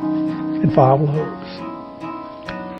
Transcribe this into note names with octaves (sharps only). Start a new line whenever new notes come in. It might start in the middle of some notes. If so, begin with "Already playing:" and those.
Already playing: F#2 D#3 G#3 B3
F#2 D#3 G#3 B3
F#3 A#3 C#4 F4 G#4
F#3 A#3 C#4 F4 G#4
G#3 B3 E4
G#3 B3 E4
F#3 B3 D4